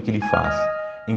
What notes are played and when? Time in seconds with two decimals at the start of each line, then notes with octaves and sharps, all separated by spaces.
0.22 G#5
0.34 F6
0.45 D#5